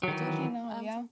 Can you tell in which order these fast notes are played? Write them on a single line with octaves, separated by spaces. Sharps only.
F#3 D#3 E3